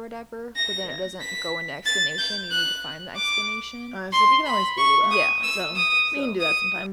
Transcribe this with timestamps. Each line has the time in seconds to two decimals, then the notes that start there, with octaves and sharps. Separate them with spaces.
0.56 A#6
1.21 B6
1.86 A6
2.18 G6
2.51 F#6
3.16 D6
4.13 C6
4.46 B5
4.78 C#6
5.11 D#6
5.44 E6
5.76 D#6
6.40 D#6